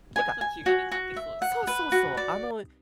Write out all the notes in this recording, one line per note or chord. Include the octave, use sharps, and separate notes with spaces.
G#5
G#5
F#4
F#4
E5
F#5
B4
F#4
D5